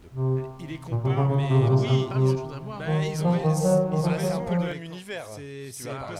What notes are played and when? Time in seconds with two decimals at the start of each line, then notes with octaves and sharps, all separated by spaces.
0.13 C3
0.92 A#2
1.04 C3
1.17 C#3
1.30 C#3
1.50 C3
1.61 A#2
1.69 C3
1.89 C3
2.08 C3
2.87 D#3
3.25 F3
3.44 D#3
3.63 F#3
3.92 D#3
4.03 F3
4.23 F#3
4.42 F3